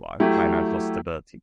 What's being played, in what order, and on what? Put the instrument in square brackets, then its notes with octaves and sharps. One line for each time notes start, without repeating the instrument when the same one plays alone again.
[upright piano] F#3 A3 E4 G4